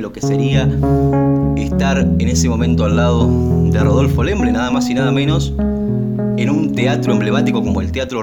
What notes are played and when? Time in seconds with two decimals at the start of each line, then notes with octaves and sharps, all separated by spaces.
0.23 C#3
0.52 D2
0.83 C#3
1.13 C#4
1.42 D2
1.72 F#3
2.01 E2
2.32 E2
2.61 E2
2.91 E2
3.21 B2
3.50 E2
3.80 C#3
4.10 C#2
4.40 B3
4.70 B3
4.99 C#3
5.29 C#2
5.59 G#3
5.88 B2
6.18 G#3
6.48 C#4
6.77 B2
7.08 G#3
7.37 B3
7.67 E2